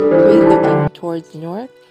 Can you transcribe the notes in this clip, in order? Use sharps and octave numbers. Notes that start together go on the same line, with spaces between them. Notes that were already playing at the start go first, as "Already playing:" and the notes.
Already playing: G3 D4 A4
E3 C5
G3 E4
E3
A5
E3
D3 G5